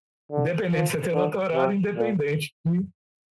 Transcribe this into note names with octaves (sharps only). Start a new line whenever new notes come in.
D3
F3
D3
C3
A#2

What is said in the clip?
Independente de você ter doutorado, independente de,